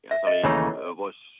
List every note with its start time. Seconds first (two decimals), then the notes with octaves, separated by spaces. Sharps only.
0.11 E5
0.27 D#5
0.44 D#2 C#3 E3 A3 D#4 C#5